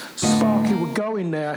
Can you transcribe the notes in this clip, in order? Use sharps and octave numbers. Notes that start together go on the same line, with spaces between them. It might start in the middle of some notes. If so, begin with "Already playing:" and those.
A2 D3 A3 B3 F4 D#5
A#3